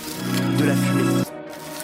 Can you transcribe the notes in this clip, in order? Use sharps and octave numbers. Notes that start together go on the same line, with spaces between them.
B2 F#3 C#4 E4 G#6
E6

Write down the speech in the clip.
de la fumée.